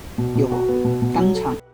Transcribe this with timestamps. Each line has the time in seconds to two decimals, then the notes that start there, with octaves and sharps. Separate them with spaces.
0.18 B2
0.35 B2
0.52 F#4
0.68 B3
0.84 B2
1.02 B2
1.18 F#3
1.35 A4